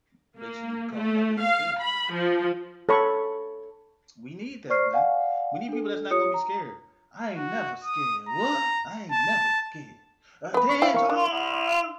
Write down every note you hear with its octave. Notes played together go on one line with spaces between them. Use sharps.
A#3
A3
F5
B5
F3
A4 C#5 B5 C#6
C5 D5 C#6 F6 C7
D5 F5 F#5 G#5
D4 A4
F4 G4 C#5 D#6 C#7
A#5
F#4
D#6
A#5
A5
B3 B4
C#6
E4 C5 F5 G5
A#4 F5 C#6
D4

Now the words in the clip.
basically calling out the NFL. We need that, man. We need people that's not gonna be scared. I ain't never scared. What? I ain't never scared. Attention!